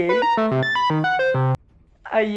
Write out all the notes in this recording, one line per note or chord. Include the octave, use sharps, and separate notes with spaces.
B4
A#5
A3
C3
A6
B5
D#3
F#5
C5
C3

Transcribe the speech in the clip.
ele. Aí